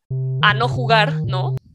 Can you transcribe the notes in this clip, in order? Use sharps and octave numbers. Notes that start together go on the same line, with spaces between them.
C3
D#3
C3
C3
A#2
C3
D#3
A#2
C3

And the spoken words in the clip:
a no jugar, ¿no?